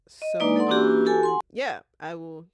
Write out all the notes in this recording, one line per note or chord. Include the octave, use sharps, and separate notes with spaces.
D#5
G#3 A#3 D4 D#4 B4 D5
A4 D5 F#5 C6
A#3 C#4 D4 F#4 G4
F#4 G4 A4 G#5 A5
F#5 G#5 C6